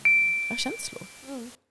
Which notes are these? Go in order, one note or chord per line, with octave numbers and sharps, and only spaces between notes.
D7